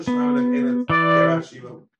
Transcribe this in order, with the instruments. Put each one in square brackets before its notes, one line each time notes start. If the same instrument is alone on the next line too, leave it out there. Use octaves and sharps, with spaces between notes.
[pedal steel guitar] B3
[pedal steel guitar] E3 D6 [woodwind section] D5